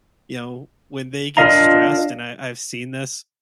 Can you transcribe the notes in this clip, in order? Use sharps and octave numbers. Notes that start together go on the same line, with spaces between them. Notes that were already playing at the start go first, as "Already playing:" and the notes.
D4 F4 A#4 D#5 F5 A#5